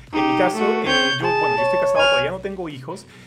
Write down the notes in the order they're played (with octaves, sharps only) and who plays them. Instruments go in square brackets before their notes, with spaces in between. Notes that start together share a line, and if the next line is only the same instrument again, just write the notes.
[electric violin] D#4 G4
A3 F#4
[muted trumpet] C4 [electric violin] C#5 G6
[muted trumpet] G#4 [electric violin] A5
[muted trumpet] C#5
[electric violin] G#5 F6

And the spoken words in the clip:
En mi caso, eh, yo, bueno, yo estoy casado, todavía no tengo hijos,